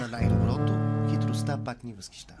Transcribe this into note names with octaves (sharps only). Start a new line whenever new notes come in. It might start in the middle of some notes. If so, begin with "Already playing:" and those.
A1 F2
A2 D3